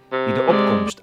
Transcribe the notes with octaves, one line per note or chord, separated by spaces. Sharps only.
C3
G#3 D5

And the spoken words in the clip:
die de opkomst